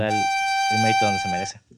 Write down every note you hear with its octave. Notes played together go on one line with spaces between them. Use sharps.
G5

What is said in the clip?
da el, el mérito donde se merece.